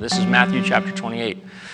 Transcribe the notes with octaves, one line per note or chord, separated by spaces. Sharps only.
F#3 G3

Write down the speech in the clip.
This is Matthew chapter 28.